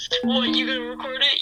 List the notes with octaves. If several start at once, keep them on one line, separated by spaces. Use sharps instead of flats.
B4
A#3
C5
D#4